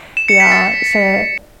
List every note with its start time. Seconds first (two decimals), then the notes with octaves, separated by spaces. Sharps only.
0.17 E7
0.28 C#7
0.40 B6
0.52 A6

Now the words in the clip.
ja see,